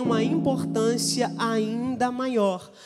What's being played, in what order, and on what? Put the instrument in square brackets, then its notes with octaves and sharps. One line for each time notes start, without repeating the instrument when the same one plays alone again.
[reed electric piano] E3 G3 A3 C4 C#4 F4